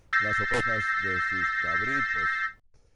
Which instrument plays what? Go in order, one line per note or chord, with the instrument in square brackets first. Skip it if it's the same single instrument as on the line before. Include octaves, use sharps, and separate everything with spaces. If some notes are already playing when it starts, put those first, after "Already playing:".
[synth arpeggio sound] E6 G6 A6 A#6 C7